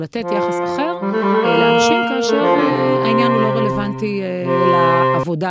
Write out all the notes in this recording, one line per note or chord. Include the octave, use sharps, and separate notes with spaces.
F3
G3
A3
G3
A3
A#3
A3
F3
D3
C3
C3